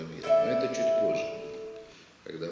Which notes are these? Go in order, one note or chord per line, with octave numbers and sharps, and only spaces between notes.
E4 A4 D5 E5